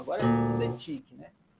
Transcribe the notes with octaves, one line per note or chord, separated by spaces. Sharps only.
D2 A#2